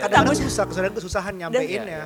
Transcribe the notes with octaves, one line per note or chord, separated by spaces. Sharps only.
B1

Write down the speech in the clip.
Kadang-kadang susah, kesusahan kesusahan Dan- nyampein Iya, ya.